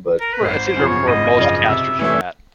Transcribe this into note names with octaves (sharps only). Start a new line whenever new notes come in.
A#4
B4
G#1 C5
C5
F#2 C#3 F3
C#5
G#1 D#5
F#2 C#3 F3
D#5
C3 E5
E3 A3 C#4 E4 E5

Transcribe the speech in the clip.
But Where- Right. It seems where, where most casters are at.